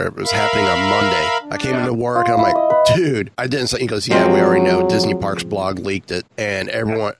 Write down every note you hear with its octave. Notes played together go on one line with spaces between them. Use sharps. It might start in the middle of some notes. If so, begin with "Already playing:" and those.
A#4 E5 F5 B5
D4
F4
E4
D#5
B4
F3 F#3 G#3 C4